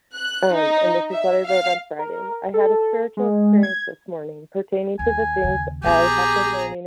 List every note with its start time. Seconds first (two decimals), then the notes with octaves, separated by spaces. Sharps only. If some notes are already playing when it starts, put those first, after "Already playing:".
0.13 F#6
0.52 D#4
1.12 E5
1.46 F5
1.99 A#4
2.54 A4
3.17 G#3
3.63 G#6
4.99 D#2 G#5
5.43 D#2 C#3
5.83 A#1 B3 G4 G#4 A#5